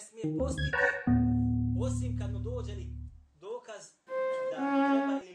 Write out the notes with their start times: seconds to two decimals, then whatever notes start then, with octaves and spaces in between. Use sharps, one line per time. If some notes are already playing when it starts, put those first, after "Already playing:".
0.24 D#3
0.40 D#2 C4
0.58 D2 G#6
0.73 B4 C#5 F#5 G5 A5 A#5
1.07 D1 A2 B3
4.09 C5
4.56 C#4